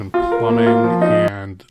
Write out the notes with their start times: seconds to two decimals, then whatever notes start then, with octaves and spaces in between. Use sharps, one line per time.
0.14 F4
0.32 A#4
0.49 A#3
0.66 F4
0.84 F3
1.01 D#4